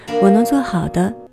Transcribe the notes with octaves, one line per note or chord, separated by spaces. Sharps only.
B2 A#3 D4 A#4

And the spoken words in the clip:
我能做好的，